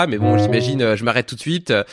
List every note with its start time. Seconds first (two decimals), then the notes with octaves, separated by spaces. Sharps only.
0.16 G#2
0.48 B2